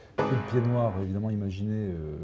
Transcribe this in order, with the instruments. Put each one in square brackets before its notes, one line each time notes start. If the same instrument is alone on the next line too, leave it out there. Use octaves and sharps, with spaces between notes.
[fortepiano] G#1 G#2 G#4 B4 A5 D6